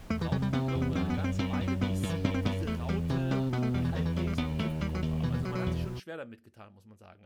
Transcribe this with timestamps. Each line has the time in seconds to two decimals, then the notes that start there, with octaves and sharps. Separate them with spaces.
0.10 E2 A3
0.21 E3
0.32 C3 F#3
0.42 G3
0.53 C3 B3
0.68 C4
0.75 E2
0.82 B3
0.95 F#2 C4
1.10 B3
1.17 F#2
1.24 C4
1.38 F#2 C4
1.53 B3
1.60 F#2
1.68 C4
1.81 F#2 B3
2.03 F#2
2.10 E3
2.24 F#2 C4
2.34 C4
2.45 F#2 B3
2.66 E2 A3
2.88 E2 G3
3.09 C3 E3
3.31 C3 G3
3.53 B2 B3
3.62 A3
3.74 E2 G3
3.85 E3
3.95 E2 D#3
4.06 E3
4.16 E2 F#3
4.27 G3
4.37 D#2 B3
4.59 D#2 A3
4.81 D#2 G3
4.95 F#3
5.02 D#2
5.23 B2 E3
5.34 E3
5.45 B2 F#3
5.55 F#3
5.66 E2